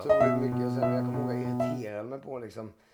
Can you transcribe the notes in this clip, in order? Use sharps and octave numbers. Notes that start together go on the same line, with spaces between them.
D#5
B2 E5
B2
B2 E5
B2
B2
E5